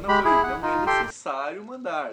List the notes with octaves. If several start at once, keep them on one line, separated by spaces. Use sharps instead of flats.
G#3 G4 B5
E4 G#4
F#5
D#4 F4
G4 A4 G5 C6